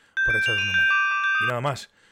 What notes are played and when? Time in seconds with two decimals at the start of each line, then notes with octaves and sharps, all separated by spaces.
0.17 G6
0.30 D7
0.46 F7
0.58 D#7
0.74 G6
0.90 D6
1.11 D6
1.24 G6
1.35 D#6